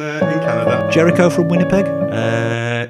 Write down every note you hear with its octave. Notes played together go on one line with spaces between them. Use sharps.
E3 C#5
D5
G#2 C#5
D5
C#3 D5
D5
E3 C#5
D5
E3 D5
C#5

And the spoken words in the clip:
uh, in Canada. Jericho from Winnipeg. Uh,